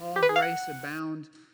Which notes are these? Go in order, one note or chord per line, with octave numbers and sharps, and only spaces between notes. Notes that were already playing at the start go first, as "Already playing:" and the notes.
G4
B4
G#4
F5
F#5